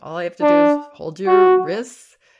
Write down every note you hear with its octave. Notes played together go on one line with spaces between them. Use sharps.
D4
F#4